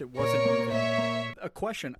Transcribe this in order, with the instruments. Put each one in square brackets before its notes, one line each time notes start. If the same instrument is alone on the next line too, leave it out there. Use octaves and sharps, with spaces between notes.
[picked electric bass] A#2 [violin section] A#4 C#5
[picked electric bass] A#3
[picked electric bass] A#2 [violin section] C#5 E5
[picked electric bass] A#3